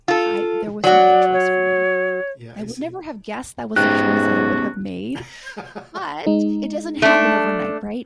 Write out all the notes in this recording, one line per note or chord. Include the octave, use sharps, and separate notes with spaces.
F4 A4
F#3 F#4 D5
C#5
G#2 B3 C#4 F#4 G4 F#6
G#3 D#4
A3 D4